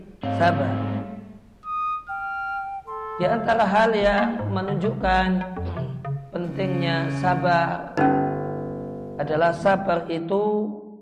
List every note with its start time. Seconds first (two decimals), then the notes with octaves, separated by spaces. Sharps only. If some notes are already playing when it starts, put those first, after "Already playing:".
0.23 G#2 G3 A3 C4 D#4 C#5 F5
1.65 D#6
2.09 G5 F6
2.87 A4 C6
3.22 F5
4.01 E1
4.18 A#3
4.39 G#2
4.68 D3
4.84 C3
5.01 A1
5.26 F#3
5.41 F#3
5.57 F2
5.77 C3
6.05 C#3
6.50 C#3
7.97 G1 C#4 D#4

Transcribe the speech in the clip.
sabar. Di antara hal yang menunjukkan pentingnya sabar adalah sabar itu